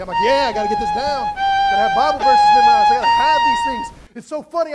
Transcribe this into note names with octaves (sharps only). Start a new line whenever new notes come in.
A#5
G#5
G5
G#5
A#5